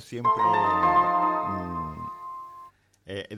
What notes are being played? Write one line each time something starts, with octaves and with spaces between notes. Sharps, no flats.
A3 C6
F3 A#5
A5
D#4
F3 C6
D#4
D#4